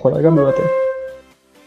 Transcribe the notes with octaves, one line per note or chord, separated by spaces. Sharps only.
E4
C#5
C5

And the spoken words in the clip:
colega meu até.